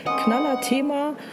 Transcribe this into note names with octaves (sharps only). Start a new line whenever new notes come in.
C4 C#4 B4 D#5 F#5